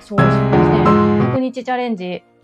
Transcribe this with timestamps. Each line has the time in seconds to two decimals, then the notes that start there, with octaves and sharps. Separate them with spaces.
0.18 C2 C3 G#3 E6 G#6
0.52 E2 D3 F3 G#3
0.85 G#2 F3 G#3 C6 E6
1.20 B2